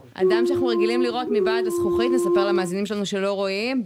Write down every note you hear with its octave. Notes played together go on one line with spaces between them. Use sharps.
F#4
F4
D#4
G#4
F#4
F4